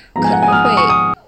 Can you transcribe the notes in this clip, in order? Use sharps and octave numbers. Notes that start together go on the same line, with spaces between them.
G#2 F3 B3 A#5
G#5
F#5
G#5
D#6
F6
D#6
C#6
D#6